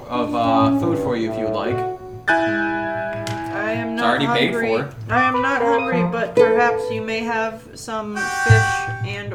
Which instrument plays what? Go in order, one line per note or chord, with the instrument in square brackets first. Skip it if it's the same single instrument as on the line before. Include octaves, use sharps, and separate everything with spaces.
[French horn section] D4
C#4
G2
A2
F#4
[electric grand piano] E4 G#5 F#6 G6 A6
[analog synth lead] D6
B4
A#3
D#6
F3
[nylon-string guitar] A4 B4
[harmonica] F#4 G4 G5